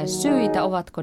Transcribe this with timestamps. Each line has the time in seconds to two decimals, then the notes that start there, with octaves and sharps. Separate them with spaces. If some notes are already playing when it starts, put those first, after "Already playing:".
Already playing: D#2 D#3 F#3
0.24 D#4 G#4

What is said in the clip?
ja syitä. Ovatko